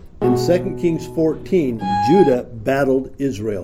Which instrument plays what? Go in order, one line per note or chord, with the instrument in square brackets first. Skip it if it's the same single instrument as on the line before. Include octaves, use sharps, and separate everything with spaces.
[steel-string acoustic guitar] B2 [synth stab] G#3 F#4
[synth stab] G2 [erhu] G#5